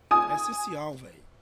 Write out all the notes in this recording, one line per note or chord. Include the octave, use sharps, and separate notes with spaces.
G#5 D#6